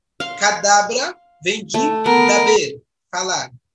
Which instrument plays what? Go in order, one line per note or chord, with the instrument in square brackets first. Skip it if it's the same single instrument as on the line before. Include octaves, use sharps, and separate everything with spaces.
[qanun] F5 C6
A3
[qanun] B3 [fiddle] A#4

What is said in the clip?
Cadabra vem de daber, falar.